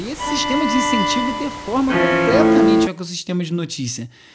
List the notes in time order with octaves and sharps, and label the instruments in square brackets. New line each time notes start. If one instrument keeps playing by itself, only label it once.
[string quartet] D4 B5
E3 F3 C#4
[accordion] A2